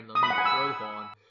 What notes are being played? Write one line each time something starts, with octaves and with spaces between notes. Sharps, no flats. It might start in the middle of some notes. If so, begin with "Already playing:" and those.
D#6
B5
F#5
G#5
E6